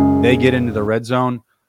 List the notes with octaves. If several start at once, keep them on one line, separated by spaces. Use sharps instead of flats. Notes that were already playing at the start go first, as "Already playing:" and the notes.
Already playing: F#2 C#3 G#3 G#4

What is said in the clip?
they get into the red zone.